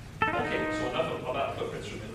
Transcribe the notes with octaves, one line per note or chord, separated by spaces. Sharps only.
A4
D#4
F4
B3
D#4